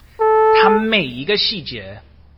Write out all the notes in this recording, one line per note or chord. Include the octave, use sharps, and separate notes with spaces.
A4